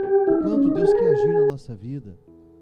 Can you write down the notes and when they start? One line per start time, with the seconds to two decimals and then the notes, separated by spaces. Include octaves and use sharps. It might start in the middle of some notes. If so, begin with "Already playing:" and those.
Already playing: G4
0.27 E4
0.41 D#4
0.53 C#4
0.65 D#4
0.75 G4
0.85 G#4
0.95 A#4
1.04 G#4
1.24 G#4